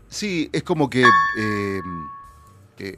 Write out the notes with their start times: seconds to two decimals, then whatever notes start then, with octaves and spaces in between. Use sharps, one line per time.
1.03 C#6 G#6 A6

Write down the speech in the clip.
Sí, es como que eh, eh,